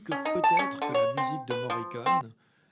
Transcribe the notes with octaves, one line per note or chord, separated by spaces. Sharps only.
C#4
D#4
A5
C#4
D3
C#5
C4
B4
F3
C4